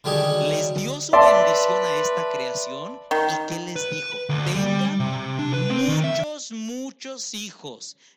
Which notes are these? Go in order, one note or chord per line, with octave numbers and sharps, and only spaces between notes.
D3 D#3 F#3 G3 D#4 G#4
B4 D5 E5 A5 C6
D#3
B4
D2
G3
C3
D4
B4
C4
D#3
E5